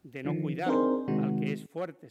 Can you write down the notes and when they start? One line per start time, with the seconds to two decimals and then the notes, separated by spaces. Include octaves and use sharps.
0.25 D3 D#3 F3
0.66 C4 D4 D#4 G#4 A#4 C5
1.08 C3 D#3 G#3 F#4